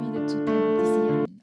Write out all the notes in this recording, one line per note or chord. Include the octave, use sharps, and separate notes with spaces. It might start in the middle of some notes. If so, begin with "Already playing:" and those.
Already playing: D3 A3 F4
D4
A3
F4
D3